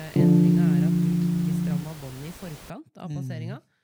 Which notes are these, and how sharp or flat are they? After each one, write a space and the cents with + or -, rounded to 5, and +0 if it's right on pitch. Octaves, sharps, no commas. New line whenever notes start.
D3 +0 F3 +0